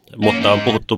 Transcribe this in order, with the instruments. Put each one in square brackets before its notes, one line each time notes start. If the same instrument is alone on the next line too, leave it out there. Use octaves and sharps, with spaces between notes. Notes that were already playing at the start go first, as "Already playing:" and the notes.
[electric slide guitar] A#3
C#4
G#2 D#4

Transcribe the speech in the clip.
mutta on puhuttu